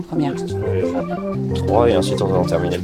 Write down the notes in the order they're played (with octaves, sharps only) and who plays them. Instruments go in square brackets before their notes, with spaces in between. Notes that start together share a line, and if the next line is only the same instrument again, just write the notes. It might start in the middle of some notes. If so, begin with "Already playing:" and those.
[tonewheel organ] C4 F4
F3 G4
G2 G4
C5
G2 A#4
C4 C5
F5
F3 D5
F5
G3 D5
C3
F2 A#4
D4 G4
F4
G3
G4
C3
C5
A#4
F3 G4
A#4
G4
D3
D5
G5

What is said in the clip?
première 3 et ensuite on va en terminale